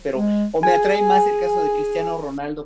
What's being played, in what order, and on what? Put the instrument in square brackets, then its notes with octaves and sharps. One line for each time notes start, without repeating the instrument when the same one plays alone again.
[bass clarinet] G#3
[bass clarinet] G#4 [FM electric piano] G#5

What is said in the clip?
pero, o me atrae más el caso de Cristiano Ronaldo